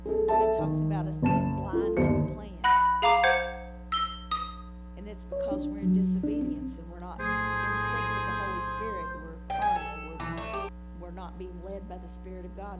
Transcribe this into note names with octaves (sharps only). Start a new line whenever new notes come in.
G#4 A4
A4 E5 A5
D#3
F#1 A5 E7
F4 A4
G1 D#2 C5 C#7
F#5 B5 F#6 A#6
G#4 F5 A#5 D6 F7
C5 F#5 G6 G#6
E6 G7
D#6
C#5
D4
F#3
D4
C4
A2 G#4 C5
G5
G#5
A4
E3
A3
G4